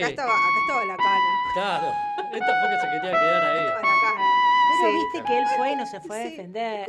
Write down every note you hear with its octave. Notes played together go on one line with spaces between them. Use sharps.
C#6
B5
G#5
F#5
E5
C#6
B5
G#5